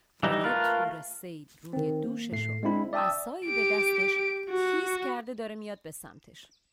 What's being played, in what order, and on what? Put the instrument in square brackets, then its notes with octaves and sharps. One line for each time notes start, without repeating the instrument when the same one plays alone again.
[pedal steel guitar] E3 G3 D#4
A3 F4 A#4 B4
[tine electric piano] D#3 C4
A#3
A2 A3 C7
G#3 C4 D4 E4 B5
D5 E5 G5 A5 D#6 E6
[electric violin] G4 D7
F#4